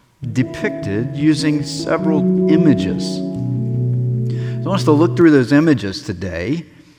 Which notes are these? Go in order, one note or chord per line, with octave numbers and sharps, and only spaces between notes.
D#3
E4
C#4
D#3
D#3
D#3
C#4
D#3
E4
F#3
F#3
E4
D#3
C#4
E4
C#4
B2
A3
B2
B2
A3
E4
A3
B2
E4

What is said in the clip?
depicted using several images. So I want us to look through those images today